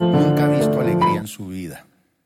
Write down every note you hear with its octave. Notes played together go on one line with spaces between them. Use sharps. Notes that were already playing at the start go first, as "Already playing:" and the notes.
Already playing: F3 A3
D3
D4
A3
F3
B5